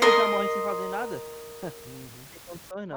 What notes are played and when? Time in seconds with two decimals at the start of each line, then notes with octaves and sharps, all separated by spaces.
0.02 A#4 D#5 C6